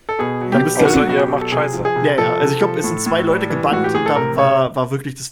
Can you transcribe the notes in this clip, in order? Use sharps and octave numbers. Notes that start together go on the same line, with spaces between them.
A4
B2 G#4
F#3
G4
B2
G4
F#3 F#4
B2 F#4
G4
F#3
A4
C3 G#4
F3
G#4
C3
F3 A4
C3
F3
A2
A2
G3
E3
A2 F#4
G4
A2 G#4
A4
C3 A#4
C3 C#5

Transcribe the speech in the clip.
Da müsst ihr, Außer ihr macht Scheiße. ja, ja. Also ich glaube, es sind zwei Leute gebannt und da war, war wirklich das.